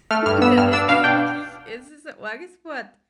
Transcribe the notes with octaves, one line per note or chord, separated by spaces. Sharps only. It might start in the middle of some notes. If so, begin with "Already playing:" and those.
A3 F6
G2 F6
B3 E6
G2 F6
D4 E6
B2 F5
D4 G5